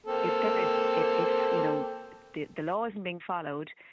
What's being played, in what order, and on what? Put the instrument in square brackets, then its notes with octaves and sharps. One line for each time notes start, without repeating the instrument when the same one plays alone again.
[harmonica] A#3 C4 A4